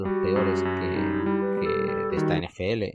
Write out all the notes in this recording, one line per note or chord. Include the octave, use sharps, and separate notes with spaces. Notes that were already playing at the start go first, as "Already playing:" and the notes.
G3 F#4
F#2
F#2
G3 D#4
E4
G3
B4
G3
A4
G3 A4
F#4
D#3